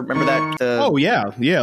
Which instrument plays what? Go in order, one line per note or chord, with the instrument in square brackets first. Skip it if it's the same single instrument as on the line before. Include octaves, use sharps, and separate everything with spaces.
[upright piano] D#3 [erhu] C#6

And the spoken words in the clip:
Remember that? The oh yeah, yeah.